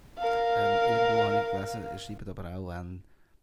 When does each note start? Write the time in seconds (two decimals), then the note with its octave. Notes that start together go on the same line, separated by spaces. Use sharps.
0.18 A#4 F5